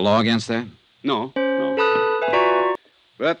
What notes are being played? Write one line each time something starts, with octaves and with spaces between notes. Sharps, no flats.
C#4 C5
A4 B4 A5 B5 D#6 F#6
B4 E5 G#5
F4 F#4 D5 A#5 C#6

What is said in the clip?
law against that? No, no. But